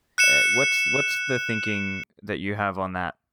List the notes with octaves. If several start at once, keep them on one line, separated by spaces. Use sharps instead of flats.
F#6 C#7 E7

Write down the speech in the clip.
Uh, what's what's the thinking that you have on that?